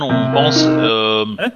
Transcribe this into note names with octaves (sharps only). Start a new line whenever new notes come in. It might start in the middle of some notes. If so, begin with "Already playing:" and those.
C3
A#3
D#4